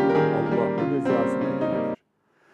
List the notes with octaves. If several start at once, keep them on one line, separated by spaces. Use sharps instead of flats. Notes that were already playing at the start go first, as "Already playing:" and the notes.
Already playing: D#3 G3 A#3 C#4 F4 G4
A#4
D#3 G#4
A#3
G3
C#3 F4
C4
G3 A#3 C#4
C#3 C#4
D#4
G3 A#3